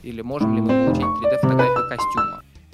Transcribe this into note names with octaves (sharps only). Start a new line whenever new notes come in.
A2
C4
F1
C#6
D5
C3
B4
E6
C6
E6